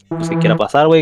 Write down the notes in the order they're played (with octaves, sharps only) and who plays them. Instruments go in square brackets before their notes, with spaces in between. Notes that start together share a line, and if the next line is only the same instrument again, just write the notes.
[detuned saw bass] E3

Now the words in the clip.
pues que quiera pasar, güey.